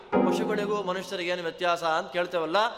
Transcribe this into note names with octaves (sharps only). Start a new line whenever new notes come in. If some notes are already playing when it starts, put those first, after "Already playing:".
F3 G3 B3 C4 G#4 A#4